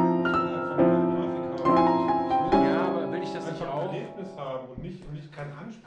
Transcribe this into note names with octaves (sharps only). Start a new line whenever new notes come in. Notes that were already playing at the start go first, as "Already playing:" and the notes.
Already playing: F3 C4 E4 A#5
F6
E6
F3 C4 E4
F3 C4 E4 C6
G#5
A#5
G#5
G5
G3 C#4 E4 G#5